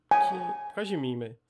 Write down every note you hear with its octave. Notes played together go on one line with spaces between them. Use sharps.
G#5